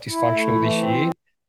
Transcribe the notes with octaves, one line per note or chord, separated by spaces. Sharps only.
E4
A3
E3
C4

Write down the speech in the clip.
dysfunctional this year.